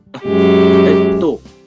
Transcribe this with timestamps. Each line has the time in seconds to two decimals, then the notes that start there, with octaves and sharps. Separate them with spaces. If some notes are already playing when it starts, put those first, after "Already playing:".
0.24 F#2 G#3 G4